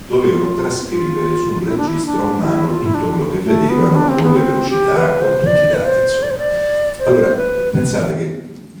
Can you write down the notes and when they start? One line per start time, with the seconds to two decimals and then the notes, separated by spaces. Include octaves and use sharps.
0.11 G4
0.15 F4
0.91 F4
1.67 E4
1.78 D4
1.88 E4
2.06 D4
2.43 E4
2.69 F4
2.86 E4
2.94 D4
3.44 A3
3.70 B3
3.95 D4
4.09 C4
4.23 B3
4.36 C4
4.70 G4
4.97 B4
5.22 C5
5.47 D5
5.74 B4
5.85 C5
6.23 D5
6.30 C5
6.38 D5
6.99 C5
7.37 B4
7.74 B4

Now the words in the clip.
dovevano trascrivere su un registro a mano tutto quello che vedevano con le velocità, con tutti i dati, insomma. Allora, pensate che